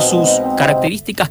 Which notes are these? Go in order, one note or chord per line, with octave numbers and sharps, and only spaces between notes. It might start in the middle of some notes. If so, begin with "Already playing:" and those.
Already playing: B2 C4 D#4
G#3
D#4
C4
C3